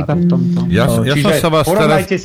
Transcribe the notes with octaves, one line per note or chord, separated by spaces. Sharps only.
D#3 F3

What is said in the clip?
Iba v tomto. Ja, ja Čiže sa vás porovnajte teraz...